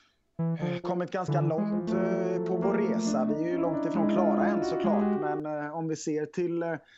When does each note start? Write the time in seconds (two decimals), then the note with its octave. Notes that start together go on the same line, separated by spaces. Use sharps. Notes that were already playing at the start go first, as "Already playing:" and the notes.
0.39 E3
0.62 F3
0.84 F3
1.28 D3 E3
1.58 G#3
1.72 F3
1.87 F3 A3
1.95 F#3
2.62 A#3
3.06 D4
3.28 D#4
3.50 C#4
3.58 E4
3.65 D#4
3.73 D4
3.95 G#3 E4
4.02 D#4
4.10 E4
4.16 F4
4.40 F4
4.62 F#4
4.84 G#3 F#4
4.92 G4
5.01 F#4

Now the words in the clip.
Eh, kommit ganska långt eh, på vår resa. Vi är ju långt ifrån klara än såklart. Men eh, om vi ser till...